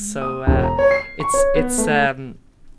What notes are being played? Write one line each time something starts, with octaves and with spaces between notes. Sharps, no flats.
D#6
E1
A#5
C#5
C7
C#6
C#5
B3
A3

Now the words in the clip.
So uh, it's it's um,